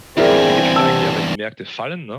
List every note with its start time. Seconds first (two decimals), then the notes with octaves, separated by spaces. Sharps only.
0.17 E2 G2 C4 E4 G#4 A#4 D5 G#5
0.76 C3 A5 E6